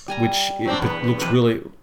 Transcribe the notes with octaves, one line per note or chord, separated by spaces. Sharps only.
G3 G#5 A#5
F#3 C4 D4
E2 G2 B3
F2 C3 E3 B4